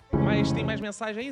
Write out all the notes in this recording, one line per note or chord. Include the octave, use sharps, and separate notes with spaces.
F1 C#2 C#3 E3 C#4